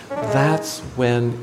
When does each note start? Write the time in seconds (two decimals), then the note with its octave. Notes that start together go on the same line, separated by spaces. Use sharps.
0.10 C#4
0.16 D4
0.22 A3
0.27 G#3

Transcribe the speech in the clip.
that's when